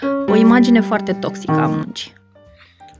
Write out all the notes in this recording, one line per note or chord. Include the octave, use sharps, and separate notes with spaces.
C#4
G3
D#3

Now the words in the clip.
o imagine foarte toxică a muncii.